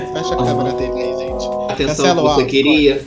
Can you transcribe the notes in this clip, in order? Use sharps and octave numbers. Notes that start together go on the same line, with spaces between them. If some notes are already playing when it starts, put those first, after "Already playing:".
Already playing: B2 B3
F4
C3 F#4
D#3 G#3 B3
C3
D#3 G#3 B3